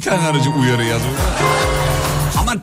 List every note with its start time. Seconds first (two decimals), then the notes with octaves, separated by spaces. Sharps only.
0.10 D#3 A#5
1.40 D3 F#4 G#4 C5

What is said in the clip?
tane aracı uyarı yazmış. Ama